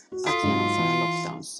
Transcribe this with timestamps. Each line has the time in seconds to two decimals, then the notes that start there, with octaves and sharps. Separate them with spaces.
0.12 F#4
0.27 F4 A4 D#6 B6
0.43 G#2 F#3
0.78 E3